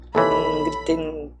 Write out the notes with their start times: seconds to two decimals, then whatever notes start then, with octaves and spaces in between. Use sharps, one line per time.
0.15 D#2 C3 E3 A4 C#5 B5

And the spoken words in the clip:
Não, não gritei.